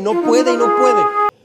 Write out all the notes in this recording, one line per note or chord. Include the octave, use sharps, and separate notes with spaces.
F4
D#4
D#4
F4
G#4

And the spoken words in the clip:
no puede y no puede.